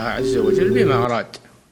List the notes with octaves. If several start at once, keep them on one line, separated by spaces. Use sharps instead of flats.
C#4 G4
G3 F#4
G4
A#2
G4
A#2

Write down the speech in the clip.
عز وجل بما أراد.